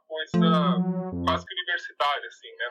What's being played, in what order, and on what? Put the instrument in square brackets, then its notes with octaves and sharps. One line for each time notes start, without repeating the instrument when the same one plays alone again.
[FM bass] F3 [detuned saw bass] A3
[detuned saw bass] F#3
F2